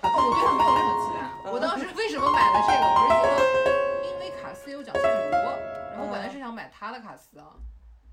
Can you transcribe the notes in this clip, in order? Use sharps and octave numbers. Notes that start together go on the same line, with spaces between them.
A#5
C6
C#6
C6
A#5
C6
A#5
C#6
C6
A#5
C6
G#5
G5
A#5
C6
E5
C#5
C5
C5
C#5
C#5
E5
F5